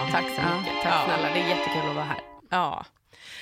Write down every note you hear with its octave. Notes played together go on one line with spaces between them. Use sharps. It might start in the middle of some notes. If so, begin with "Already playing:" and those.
Already playing: C4 G4 C6
D4 F4 G#4
B5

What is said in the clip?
Ja, tack så mycket. Tack ja. snälla. Det är jättekul att vara här. Ja.